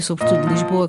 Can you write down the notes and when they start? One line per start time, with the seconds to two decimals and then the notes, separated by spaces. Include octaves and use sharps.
0.21 A#2 D#5
0.47 F3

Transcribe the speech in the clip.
sobretudo de Lisboa